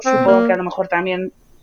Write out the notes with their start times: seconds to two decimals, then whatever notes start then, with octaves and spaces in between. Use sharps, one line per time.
0.06 C4
0.28 A#3